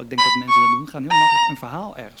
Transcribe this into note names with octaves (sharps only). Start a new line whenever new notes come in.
B5
C#6
A#5